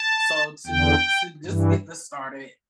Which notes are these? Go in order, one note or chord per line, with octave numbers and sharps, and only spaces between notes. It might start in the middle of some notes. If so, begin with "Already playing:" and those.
Already playing: A5
E2 D3 G5
G2 E3